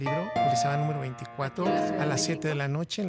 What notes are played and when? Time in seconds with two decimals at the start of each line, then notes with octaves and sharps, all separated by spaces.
0.06 D5 D#5 A5 A#6 B6
0.36 A#2 F5
1.65 G#2 E3 A#3 F4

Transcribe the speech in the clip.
Libro, Orizaba número 24, Aquí en la Ciudad a las 7 de la noche en